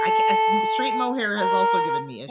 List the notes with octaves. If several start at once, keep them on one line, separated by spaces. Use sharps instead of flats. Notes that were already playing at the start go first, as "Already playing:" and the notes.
Already playing: A4
A#4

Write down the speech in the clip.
I can, straight mohair has also given me issues.